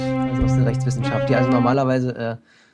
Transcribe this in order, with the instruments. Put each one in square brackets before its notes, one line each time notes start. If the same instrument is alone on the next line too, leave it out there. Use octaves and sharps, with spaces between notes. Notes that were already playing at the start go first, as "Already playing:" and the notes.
Already playing: [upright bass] C3 [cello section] C4
[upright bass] C3
[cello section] C#4
C4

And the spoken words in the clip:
also aus der Rechtswissenschaft. Ja, also normalerweise äh,